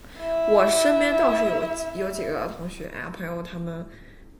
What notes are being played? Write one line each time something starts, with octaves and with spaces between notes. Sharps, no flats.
E4 E5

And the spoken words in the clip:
我身边倒是有有几个同学呀、朋友，他们